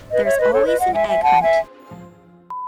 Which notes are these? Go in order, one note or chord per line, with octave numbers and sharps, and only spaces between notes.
B4 D#5
C#5 E5
B4 D#5
A4 C#5
B4 D#5
D#5 F#5
E5 G#5
E5 G#5
F#5 A5
E5 G#5